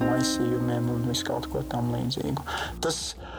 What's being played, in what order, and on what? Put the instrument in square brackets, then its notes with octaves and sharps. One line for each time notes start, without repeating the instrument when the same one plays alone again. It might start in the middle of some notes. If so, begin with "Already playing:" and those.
[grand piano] C4 [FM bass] D#4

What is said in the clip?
maisījumiem un visu kaut ko tam līdzīgu. Tas,